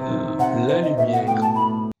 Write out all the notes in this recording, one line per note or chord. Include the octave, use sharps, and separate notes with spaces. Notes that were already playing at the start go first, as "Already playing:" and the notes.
Already playing: C3
D#3
C3 F#5
C5
D#5
B2 E5
F#5
A2 G5
A5
A2 B5